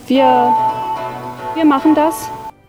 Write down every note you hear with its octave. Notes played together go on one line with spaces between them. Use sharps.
B2 F#3 A3 D4
A3
B3
B2 F#3 A3 E4
E4
F#4
B2 F#3 A3 E4
B3
B3
A2 F#3 A3
A2 F#3 A3 E4
F#4
A4
D3 A3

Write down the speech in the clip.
wir, wir machen das